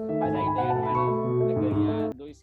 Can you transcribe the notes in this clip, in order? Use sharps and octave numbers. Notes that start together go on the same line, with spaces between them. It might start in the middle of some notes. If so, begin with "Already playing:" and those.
Already playing: A3
D#3 E5
G#2 G#5
B5
G#2
G#5
B2 F#5
A3 A5
B5
B2 C#6
A3
B2
A3
G#2
G#2
A3